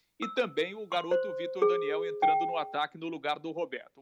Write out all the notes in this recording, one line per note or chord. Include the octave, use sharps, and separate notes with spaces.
E6
C6
C5
G#4
G5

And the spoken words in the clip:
E também o garoto Vitor Daniel entrando no ataque no lugar do Roberto.